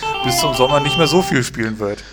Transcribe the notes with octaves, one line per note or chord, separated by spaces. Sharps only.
A4
G4
C3 F4
E4
C3 G4
A4
C2 G4